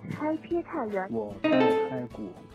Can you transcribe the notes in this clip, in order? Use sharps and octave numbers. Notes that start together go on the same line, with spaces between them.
D#4
C4
A4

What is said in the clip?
嗨贴太原；我在泰国。